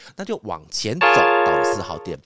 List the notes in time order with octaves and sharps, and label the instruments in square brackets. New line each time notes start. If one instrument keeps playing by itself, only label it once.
[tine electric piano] F4 G#4 A#4 C#5 A5